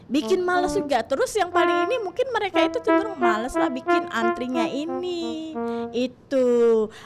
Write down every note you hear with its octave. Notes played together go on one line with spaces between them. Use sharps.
A3
D4
F4
E4
E4
F4
E4
F4
F4
E4
C4
A#3
A#3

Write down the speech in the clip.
bikin males juga. Terus yang paling ini mungkin mereka itu cenderung males lah bikin antrinya ini. Itu